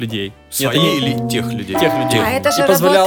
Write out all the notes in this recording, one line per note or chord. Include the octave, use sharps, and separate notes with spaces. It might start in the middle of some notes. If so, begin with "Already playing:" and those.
G#4 C#5 C#6
B2 A#3
D4 D#4 E5 G5 B5
F5 E6